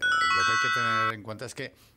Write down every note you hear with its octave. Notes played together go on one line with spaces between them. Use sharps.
F#6
E6
B6
C#6
G6